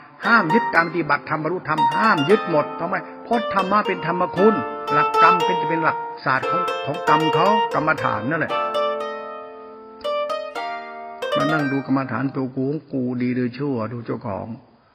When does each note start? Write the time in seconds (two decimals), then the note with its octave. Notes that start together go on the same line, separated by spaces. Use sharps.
0.23 C4 D#4 G4 A#5
0.50 A#5
0.75 C6
1.78 A#5
1.91 A#5
2.04 A5
2.18 F5
2.29 C4 F4 A4 D#5
3.33 D5
3.59 C5
3.85 A#4
4.36 D4 F4 A4
4.87 A4
5.14 A4
5.40 A#4
6.42 A#3 F4 A4 C5
6.68 C5
6.94 C5
7.07 A#4
7.20 A#4
7.33 A#4
7.46 A#4
7.71 C5
7.98 C5
8.48 A3 C4 F4 A4 D5
8.74 D5
9.00 D#5
10.04 D5
10.30 D#5
10.55 A#3 D#4 G4 F5
11.22 C5
11.32 D5
11.40 D#5
11.49 F5
11.59 G5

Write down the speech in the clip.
ห้ามยึดการปฏิบัติธรรมบรรลุธรรมห้ามยึดหมดทำไมเพราะธรรมะเป็นธรรมคุณหลักกรรมเป็นจะเป็นหลักศาสตร์ของของกรรมเขากรรมฐานนั่นแหละมานั่งดูกรรมฐานตัวกูกูดีหรือชั่ว ดูเจ้าของ